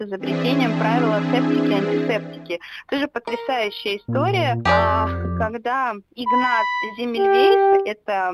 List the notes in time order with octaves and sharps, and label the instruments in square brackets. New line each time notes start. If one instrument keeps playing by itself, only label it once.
[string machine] E3 C4 D4 E4 G#4
[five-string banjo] A#4
[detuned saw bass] A#2
[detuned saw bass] F2 [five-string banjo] G4 G#4 D5
[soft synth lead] B5
G4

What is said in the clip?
изобретением правила септики антисептики. Тоже потрясающая история, а, когда Игнат Земельвейс, это